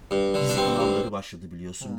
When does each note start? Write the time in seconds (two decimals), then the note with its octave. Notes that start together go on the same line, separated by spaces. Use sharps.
0.11 G2
0.34 D3
0.49 D4
0.57 G2 C4
0.80 G2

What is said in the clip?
dizi kanalları başladı biliyorsun.